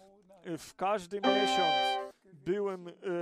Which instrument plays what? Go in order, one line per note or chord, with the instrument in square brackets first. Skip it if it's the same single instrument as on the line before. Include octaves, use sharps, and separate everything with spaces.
[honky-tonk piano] C4 G4 D5 [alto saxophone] G5